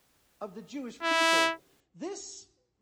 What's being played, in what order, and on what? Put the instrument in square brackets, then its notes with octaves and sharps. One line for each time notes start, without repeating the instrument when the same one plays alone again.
[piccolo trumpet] E4